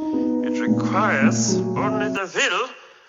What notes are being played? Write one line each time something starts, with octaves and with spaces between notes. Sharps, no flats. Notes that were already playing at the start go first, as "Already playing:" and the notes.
Already playing: D#4
B3
D#4
A#2
A3
A#2
F#3
C3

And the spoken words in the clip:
It requires only the will